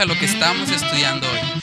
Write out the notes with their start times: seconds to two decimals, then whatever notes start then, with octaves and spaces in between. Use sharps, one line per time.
0.08 F3
0.20 G3
0.31 A3
0.42 A#3
0.54 C#4
0.68 D4
0.82 E4
0.94 D4
1.02 E4
1.23 F4
1.33 E4
1.43 E4